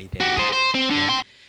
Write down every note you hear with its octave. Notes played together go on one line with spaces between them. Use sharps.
F#4 G4
G#4 C5
C5
C4
D3
G5 C6